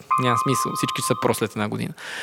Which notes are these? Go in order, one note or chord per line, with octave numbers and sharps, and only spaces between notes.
C6 D6 D#6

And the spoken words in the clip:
няма смисъл? Всички са про след една година.